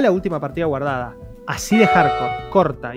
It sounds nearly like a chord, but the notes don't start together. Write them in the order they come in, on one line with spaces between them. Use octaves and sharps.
F#5 F#4 A4 D#5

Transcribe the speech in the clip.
la última partida guardada. Así de hardcore, corta.